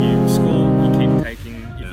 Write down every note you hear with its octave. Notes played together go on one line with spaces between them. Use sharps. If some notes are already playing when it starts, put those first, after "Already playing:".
Already playing: C3 F3 G#3
C3 D#3 G3